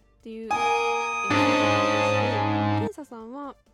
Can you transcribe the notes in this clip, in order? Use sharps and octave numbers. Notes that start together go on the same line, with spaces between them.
A#3 A#4 G#5 D#6
G#2 C#4 D4 A5